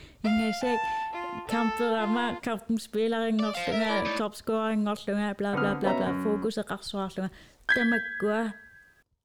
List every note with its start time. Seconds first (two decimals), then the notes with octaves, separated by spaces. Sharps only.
0.24 F5
0.64 A5
1.13 F4
1.48 A4
1.98 F4
3.39 D5
3.55 C5 F5
3.72 A#4 E5
3.89 E4 C#5 D5
4.06 A2 D#4
5.53 D3 B3 C4 D#6 F6
5.83 B2 B3 C#4 E5 A#5
6.06 F#2
7.69 G6 G#6 B6